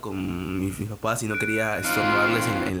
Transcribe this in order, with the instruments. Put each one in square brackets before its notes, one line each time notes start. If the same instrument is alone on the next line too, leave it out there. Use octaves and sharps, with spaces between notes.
[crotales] F#6 D7
[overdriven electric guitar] C4 D#4 [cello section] F4 [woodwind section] F6